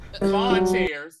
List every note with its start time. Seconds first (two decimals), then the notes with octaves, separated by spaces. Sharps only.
0.21 G3
0.50 F#3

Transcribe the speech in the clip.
lawn chairs.